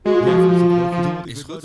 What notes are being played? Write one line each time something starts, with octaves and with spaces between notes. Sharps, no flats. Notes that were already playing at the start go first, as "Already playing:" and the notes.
G#3 F#4
F4
F3 F#4
F3 F4
F3
F3